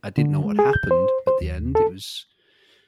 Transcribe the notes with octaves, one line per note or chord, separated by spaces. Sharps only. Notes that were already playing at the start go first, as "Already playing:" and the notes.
D3
G#3
G#4
G6
C5
C5
D#2
A4